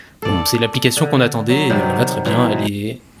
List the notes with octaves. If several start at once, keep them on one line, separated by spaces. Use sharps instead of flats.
A4 D5
D3
F#3
C3 D#3 F#3 G3
B2 E3 F#3 C4